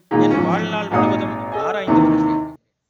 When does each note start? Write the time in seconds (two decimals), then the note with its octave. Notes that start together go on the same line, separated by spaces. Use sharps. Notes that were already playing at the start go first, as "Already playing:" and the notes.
0.11 A#2 D#3 G#3 F4
0.31 E2 G#2 F3 C#4
0.91 G#1 A#2 D#4 F5 F#5 D#6
1.52 A4 D#5 G#5
1.87 D#2 C3 D#3 E3